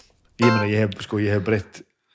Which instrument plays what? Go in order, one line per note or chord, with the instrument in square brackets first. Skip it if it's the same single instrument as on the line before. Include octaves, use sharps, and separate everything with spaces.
[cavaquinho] A4 C5 F5